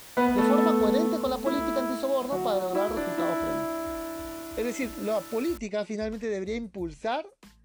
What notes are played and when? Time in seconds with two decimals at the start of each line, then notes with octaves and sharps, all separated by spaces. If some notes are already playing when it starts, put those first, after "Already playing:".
0.17 B3 B4
0.38 A3 A4
1.46 E4
2.32 F#3 F#4
2.75 E4
2.97 D4
3.18 E4